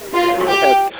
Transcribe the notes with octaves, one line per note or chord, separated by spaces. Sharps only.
F4
G4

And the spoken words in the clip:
at